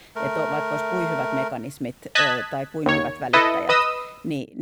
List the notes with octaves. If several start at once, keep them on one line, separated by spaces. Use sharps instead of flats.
A3 A#4
D#5 A5 F#6 G#6 B6
D#2 C#5
E4 A4 B4 D#5
B4 D#5 D#6 E6